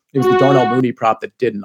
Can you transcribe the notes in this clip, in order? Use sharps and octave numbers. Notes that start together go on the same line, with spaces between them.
F#4